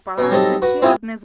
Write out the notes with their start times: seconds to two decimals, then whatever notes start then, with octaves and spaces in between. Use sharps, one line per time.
0.18 B2 C#4
0.31 F#3 G3 C4 D#4 A4
0.62 F#4 B4
0.82 C4 E4 F4 G4 G#4